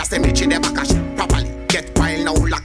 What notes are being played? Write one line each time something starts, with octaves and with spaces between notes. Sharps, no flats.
B2 C#4
D4
C#4
D4
D4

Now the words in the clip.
a cemetery, the back properly. Get pile now like